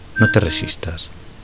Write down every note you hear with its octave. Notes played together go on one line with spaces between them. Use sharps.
D#4 G6
D#4